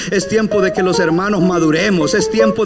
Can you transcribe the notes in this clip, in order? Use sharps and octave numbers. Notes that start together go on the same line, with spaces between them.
C#5
D#5
F#5
A#4
G5
E4
F4
C5
A4
C#5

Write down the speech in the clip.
Es tiempo de que los hermanos maduremos. Es tiempo